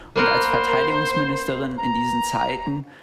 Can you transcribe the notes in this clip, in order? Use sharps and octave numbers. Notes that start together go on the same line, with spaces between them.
A#3 B3 A#4 C5
A#5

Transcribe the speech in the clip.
und als Verteidigungsministerin in diesen Zeiten